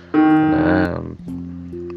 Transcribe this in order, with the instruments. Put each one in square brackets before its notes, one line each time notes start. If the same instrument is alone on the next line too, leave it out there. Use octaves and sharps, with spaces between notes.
[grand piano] D#3